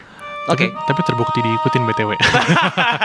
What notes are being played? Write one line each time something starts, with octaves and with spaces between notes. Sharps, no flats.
D5
D#5 A#5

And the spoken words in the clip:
oke Tapi, tapi terbukti diikutin BTW.